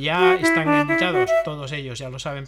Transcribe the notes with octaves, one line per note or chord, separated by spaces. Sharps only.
F#4
E4
D4
E4
F#4
E5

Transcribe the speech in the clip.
ya están invitados, todos ellos ya lo saben,